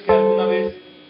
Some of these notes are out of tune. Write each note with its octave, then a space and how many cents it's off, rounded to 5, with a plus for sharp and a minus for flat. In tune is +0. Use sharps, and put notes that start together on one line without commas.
G3 +0 A4 -10 C5 +0